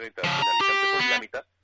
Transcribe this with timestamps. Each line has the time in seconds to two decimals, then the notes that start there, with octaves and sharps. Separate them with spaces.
0.24 C#3 F3
0.42 A#5
0.61 G4
0.99 B3